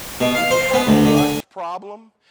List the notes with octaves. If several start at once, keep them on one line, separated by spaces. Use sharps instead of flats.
B2
F5
C5
B3
D2
D3
G#5